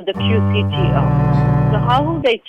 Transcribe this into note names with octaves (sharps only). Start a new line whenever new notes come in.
G2
B1 D3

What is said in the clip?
the QCTO. Hmm. So how will they